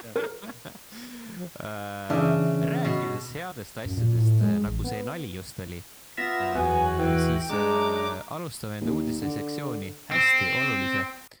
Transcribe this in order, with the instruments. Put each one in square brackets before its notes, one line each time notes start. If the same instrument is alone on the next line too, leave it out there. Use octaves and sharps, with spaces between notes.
[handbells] A#4
[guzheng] C#3 [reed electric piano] E3 D4 E5
[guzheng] B2
[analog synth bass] F#2
A#2
A2
G#3
A1
B3
[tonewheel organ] B3 F4 E5 [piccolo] A#6
[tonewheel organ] E2 F#4 [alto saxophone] B3 [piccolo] G#5
[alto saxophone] E3 [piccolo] G5
[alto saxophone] G#3 [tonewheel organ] D4 D6 [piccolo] A#5
[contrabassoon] D#2
D3
[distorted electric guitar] C4